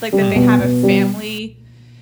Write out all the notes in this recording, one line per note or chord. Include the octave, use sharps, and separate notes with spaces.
G3
B2
B2
G3